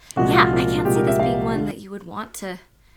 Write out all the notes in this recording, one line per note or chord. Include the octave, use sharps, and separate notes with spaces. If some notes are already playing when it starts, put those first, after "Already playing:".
C2 A#2 F3 G#3 F#4
F4
C2 A#2 F3 G#3
C2 A#2 F3 G#3 G4
A#4
E5
C2 A#2 F3 G#3 F5
D3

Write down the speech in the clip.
yeah i can't see this being one that you would want to